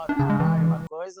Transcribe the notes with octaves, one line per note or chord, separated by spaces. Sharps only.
D4
C#3
G#3
E3